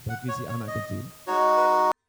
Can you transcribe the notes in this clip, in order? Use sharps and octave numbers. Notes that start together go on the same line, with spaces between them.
F#5
C#5
C#5
D#5
G#3 D#4 F#4 C#5
B4